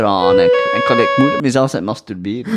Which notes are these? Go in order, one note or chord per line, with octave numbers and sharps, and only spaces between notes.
B4
C#5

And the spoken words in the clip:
raken. Ik, en ik kan like, moeilijk mezelf zijn masturberen.